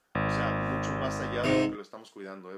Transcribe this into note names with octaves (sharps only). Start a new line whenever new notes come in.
G#1
G#2 C3